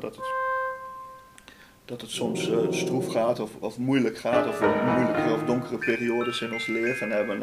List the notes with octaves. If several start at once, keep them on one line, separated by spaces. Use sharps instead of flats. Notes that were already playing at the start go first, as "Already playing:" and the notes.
C5
A2 C3 D#3 F3 F#3 F#4
D4 G#4 E5
G#1 D#4 A#4 B4
E3 B3 D#4
D#3 F4
G6 A6 D7 D#7
E6 F7
C7
G6 G#6 C#7 D#7